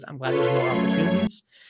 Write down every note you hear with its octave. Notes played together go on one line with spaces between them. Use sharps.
F4 A4 B4 C#5 C6 C7
F#2 A3 C#5 G#6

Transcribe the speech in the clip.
I'm glad there's more opportunities